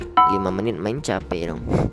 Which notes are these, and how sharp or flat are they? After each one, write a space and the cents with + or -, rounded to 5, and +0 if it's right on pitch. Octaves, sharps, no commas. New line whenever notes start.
F#5 +0 B5 +20 E6 +0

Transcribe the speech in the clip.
5 menit main capek dong.